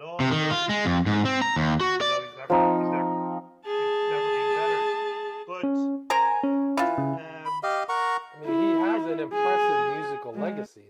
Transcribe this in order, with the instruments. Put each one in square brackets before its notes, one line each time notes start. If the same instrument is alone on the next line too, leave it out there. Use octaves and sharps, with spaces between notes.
[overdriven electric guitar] C3
D#3
F4
G#3
F2
G#2
C4
A#5
D#2
F#4
D5
[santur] F3 C4 D#4
[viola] G#4 A5
[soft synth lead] C#4
[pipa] A#4 C5 A#5 [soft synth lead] G#5
[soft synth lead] C#4
[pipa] E3 F4
[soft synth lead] C#3
[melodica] B5
G4 D#5 F5
A#4 F#5 A#5 C#6
[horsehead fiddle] E4
G#4
G#3